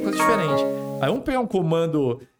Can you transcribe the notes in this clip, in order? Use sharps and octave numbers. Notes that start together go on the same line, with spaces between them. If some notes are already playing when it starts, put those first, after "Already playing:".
Already playing: D#3 G3 C4
D#5
A#4 C#5
C#3 G#3 C#4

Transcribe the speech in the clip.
coisa diferente. Aí vamos pegar um comando